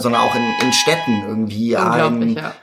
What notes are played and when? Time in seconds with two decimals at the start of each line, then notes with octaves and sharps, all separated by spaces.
0.12 G#5 B5